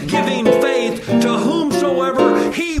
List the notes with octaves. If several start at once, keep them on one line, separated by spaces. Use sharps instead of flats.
F#3 G3 A3 A5
C#4 F4 A4 B4 C5 E5
E3 G3 A#3
F#3 E4 F4
G#3 D4 F4 F#4 A#4